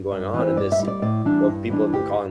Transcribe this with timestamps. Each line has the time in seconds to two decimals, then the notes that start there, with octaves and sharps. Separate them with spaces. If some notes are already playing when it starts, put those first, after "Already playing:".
0.11 G2
0.34 E3 C4
0.56 G2 D5
0.72 E5
0.79 G3 E4
0.88 D5
1.02 A2 D5
1.25 E3 G3 D4
1.47 G2
1.70 E3 G3 D4
1.93 D2 G4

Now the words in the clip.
going on in this. What people have been calling